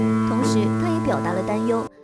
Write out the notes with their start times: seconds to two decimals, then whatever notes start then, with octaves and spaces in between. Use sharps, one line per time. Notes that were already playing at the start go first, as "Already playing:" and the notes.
Already playing: A2
0.42 A2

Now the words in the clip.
同时，他也表达了担忧：